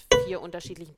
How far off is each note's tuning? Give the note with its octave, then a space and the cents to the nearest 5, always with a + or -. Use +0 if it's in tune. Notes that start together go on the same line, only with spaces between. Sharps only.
B4 +0